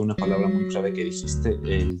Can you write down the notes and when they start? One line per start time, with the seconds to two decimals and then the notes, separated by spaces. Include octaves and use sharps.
0.18 F#3
1.24 D2
1.64 D2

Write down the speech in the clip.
una palabra muy clave que dijiste, el